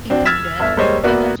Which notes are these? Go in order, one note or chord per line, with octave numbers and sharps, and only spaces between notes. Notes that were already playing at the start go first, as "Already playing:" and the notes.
C4 D4 F#4
E6 F6 G#6 A6 B6 E7
G1 E5
G3 G#3 A#3 C5 C#5 D#5
A#3 B3 F#4 B4 D5 E5